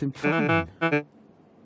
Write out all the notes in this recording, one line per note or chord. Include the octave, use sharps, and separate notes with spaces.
D3
E3
D3
E3
E3
D3